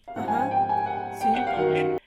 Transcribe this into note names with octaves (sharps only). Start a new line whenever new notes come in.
F5
G#2 F3 F#5
G#5
G5
G5
G#5
F#5
G5
F#5
F5
F#2 D#3 F#3 F#5